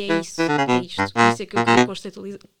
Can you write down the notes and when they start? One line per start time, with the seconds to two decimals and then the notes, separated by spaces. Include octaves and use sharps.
0.09 E3
0.39 E3
0.48 D3
0.58 C#3
0.68 B2
0.99 G2
1.17 A#2
1.57 A#2
1.67 A#2
1.77 B2